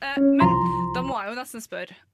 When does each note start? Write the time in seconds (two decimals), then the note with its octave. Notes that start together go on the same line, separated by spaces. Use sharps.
0.17 C#4
0.40 C2 F3 A#5 C6